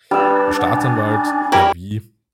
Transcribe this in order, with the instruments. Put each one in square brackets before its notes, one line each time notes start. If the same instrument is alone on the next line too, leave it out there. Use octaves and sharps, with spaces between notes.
[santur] G3 E6 [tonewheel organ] D4 [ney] B4
[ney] F#5
G#5
[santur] G3 C#5 [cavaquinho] E4 G4 A#4